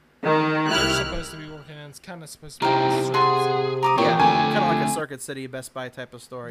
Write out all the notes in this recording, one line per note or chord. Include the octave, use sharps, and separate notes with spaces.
D#3
C2 E4 G4 F6 F#6
C3 C4 D#4 E4 A#4 G5
G#4 A4 F#5 C6
A#5 D6 D#6
A#2 E3 G4 C#5 C#6
F2 D3 A3 G#5